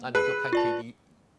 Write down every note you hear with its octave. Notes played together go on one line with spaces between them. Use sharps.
G#4 B4
F4 D5 A5